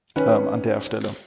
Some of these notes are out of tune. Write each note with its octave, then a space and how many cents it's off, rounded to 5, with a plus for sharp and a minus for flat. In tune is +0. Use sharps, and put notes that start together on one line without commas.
D#3 +0 C#4 +0 B4 -5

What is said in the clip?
ähm, an der Stelle